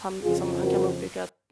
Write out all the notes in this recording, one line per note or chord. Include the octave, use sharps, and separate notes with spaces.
F2 C#3 F3 F4 G#4
F#4 A#4